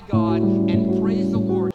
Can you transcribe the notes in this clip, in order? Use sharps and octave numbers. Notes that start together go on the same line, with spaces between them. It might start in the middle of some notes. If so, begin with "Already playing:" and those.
A2
F#4
G3
C#4
A2
F#4
G3
C#4
A2
F#4